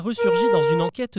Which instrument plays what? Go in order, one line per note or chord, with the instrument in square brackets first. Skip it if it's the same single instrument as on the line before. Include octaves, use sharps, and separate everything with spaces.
[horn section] A#4